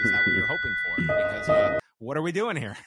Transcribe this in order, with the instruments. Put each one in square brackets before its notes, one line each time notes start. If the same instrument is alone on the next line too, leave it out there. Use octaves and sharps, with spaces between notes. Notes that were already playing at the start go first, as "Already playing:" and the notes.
Already playing: [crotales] F#6 B6
[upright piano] D#5
D#5